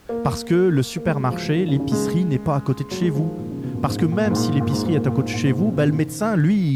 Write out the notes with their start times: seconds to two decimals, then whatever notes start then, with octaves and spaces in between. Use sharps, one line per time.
0.09 A#3
0.97 A#3
1.07 G#3
1.19 F#3
1.31 F3
1.43 F3
1.56 D#3
1.68 C#3
1.80 C#3
1.92 G#3
2.91 F#3
3.02 G#3
3.15 F3
3.27 D#3
3.38 A#2
3.51 C#3
3.64 B2
3.75 A#2
3.87 G#2
3.99 A#2
4.12 A#2
4.25 A#2
4.31 G#2
4.36 A#2
4.60 A#2
4.73 G#2
4.86 G#2
4.97 A#2
5.09 A#2
5.21 G#2
5.34 A#2
5.46 G#2
5.59 B2
5.71 C#3
5.83 D#3
5.95 D#3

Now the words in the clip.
Parce que le supermarché, l'épicerie n'est pas à côté de chez vous. Parce que même si l'épicerie est à côté de chez vous, ben, le médecin, lui,